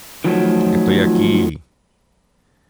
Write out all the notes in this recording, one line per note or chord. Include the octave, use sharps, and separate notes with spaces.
D#3 F3 F#3 A3